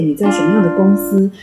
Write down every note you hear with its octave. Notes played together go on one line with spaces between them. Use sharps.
D4 F4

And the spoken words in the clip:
你在什么样的公司？